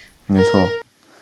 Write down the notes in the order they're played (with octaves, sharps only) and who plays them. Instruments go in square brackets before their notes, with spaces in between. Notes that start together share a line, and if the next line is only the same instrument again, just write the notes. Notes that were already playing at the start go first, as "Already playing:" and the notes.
[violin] A#4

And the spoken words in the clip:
嗯，没错，